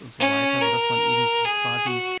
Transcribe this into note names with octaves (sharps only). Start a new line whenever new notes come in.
C#4
A#4
G#4
F#4